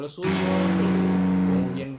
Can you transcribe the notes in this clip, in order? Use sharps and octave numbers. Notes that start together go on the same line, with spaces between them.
F#2 E3